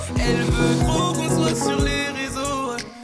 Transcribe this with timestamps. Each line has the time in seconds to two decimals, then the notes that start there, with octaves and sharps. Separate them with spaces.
0.09 E2
0.25 C#3 F#3 B3 E4
0.42 E2
0.60 C#3 F#3 B3 E4
0.77 E2
0.94 C#3 F#3 B3 E4
1.11 E2
1.28 C#3 F#3 B3 E4
1.45 A#3
1.61 C#4 G#4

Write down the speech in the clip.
Elle veut trop qu'on soit sur les réseaux.